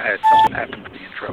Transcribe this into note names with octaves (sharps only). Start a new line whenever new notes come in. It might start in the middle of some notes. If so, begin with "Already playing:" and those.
A5